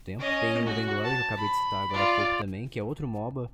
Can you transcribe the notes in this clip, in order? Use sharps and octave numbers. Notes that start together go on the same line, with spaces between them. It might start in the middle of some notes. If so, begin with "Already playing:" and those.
C#4 D#5
F#4
A5
B5
F4 D5